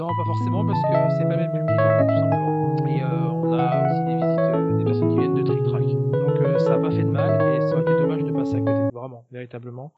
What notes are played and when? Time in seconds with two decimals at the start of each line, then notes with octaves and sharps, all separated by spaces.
0.09 A2 B5
0.25 A2
0.41 B3
0.57 E3
0.73 C#3 A5
0.84 C#3 D#5
0.95 E5
1.04 E3
1.20 E3
1.36 D#3
1.53 D#3
1.68 A2 E5
1.78 C#5
1.84 A2
1.90 E5
1.98 C#4 D#5
2.09 E5
2.16 D#3
2.32 D#3 G#5
2.48 D#3
2.64 C#3
2.80 C#3
2.95 E3
3.11 E3
3.28 E3
3.43 E3
3.59 C#3 F#5
3.72 C#3 E5
3.85 F#5
3.91 E3
4.07 E3
4.22 E3 E5
4.38 E3 C#5
4.53 C#4 A4
4.69 A2
4.86 B3 G#4
5.02 E3 E4
5.18 C#4 F#4
5.34 C#3
5.49 B2 G#4
5.66 B2
5.81 C#3
5.97 C#3
6.13 D#3 B4
6.28 D#3 A4
6.45 E3 C#5
6.55 B4
6.60 E3
6.66 A4
6.76 C#4
6.92 A2
7.08 D#3
7.19 C#5
7.24 D#3 E5
7.40 D#3 C#5
7.56 D#3
7.71 E3 B4
7.87 E3 B4
8.03 C#4 A4
8.20 D#3
8.35 C#4
8.52 A2
8.67 C#4 C#5